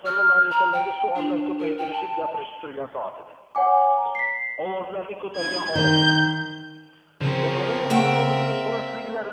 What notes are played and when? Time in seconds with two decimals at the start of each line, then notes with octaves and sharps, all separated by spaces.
0.05 F6
0.50 A#5
0.73 G5
1.15 D4
1.58 A#4
1.78 G5
1.93 A5
3.55 C#5 F#5 G#5 D6
3.98 A#5
4.15 B6 C7
5.36 G#6
5.75 D#3 G6
7.21 C#3 F3 C4 C#4 A#4
7.90 A#3 E5 F#5 G5